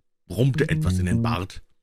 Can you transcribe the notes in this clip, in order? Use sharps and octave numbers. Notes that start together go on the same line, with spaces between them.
D#3
D#3
F#2
A#2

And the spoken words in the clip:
brummte etwas in den Bart